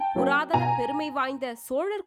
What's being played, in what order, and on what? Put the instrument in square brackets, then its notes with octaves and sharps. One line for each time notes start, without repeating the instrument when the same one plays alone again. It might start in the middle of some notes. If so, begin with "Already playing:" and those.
Already playing: [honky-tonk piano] G5 A5
F#3 A#3 C#4
B2 G#5 A#5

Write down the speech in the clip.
புராதன பெருமை வாய்ந்த சோழர்